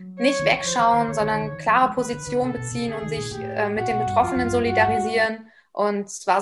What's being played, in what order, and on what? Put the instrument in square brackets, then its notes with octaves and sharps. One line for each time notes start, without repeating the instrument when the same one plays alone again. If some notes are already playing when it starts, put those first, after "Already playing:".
Already playing: [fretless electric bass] F#3
[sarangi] C#5
[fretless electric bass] D#3
E3
[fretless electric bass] F3 [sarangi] C5
[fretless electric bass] E3
D#3
[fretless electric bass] D#3 [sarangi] C#5
[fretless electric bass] D#3
D#3
D3
E3
F3
G#3
[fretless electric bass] E3 [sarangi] B4
[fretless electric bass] D3
D3
[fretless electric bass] C3 [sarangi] A4
[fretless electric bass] B2
C3
[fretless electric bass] D3 [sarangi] G#4
[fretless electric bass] D#3
A#2
[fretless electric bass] A2 [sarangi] G4
[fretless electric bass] A#2 [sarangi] F#4
[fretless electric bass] B2
G2
[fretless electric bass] F2 [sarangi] F4
[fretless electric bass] F2
G2
F#2
[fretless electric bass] G2 [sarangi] F#4
[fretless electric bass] G#2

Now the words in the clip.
nicht wegschauen, sondern klare Position beziehen und sich äh, mit den Betroffenen solidarisieren und zwar